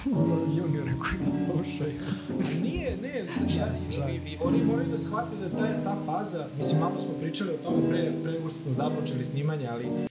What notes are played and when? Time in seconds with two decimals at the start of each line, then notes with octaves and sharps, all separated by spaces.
0.13 G#2 E3 G#3 C#4
1.20 F#2 D3 F#3
2.28 C3 F3 A3 C4 D#4
3.36 F2 D3 F#3
4.44 F#2 C#3 E3
5.51 D#3 G#3 B3 D#4
6.60 D3 G3 C4 F4
7.67 C3 D#3 G#3 B3 E4
8.75 D#3 G#3 B3
9.84 D3 F#3 A#3 D4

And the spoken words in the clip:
za juniore koji nas slušaju. A nije, ne, ja, i, i oni moraju da shvate da ta, ta faza, mislim malo smo pričali o tome pre, pre nego što smo započeli snimanje, ali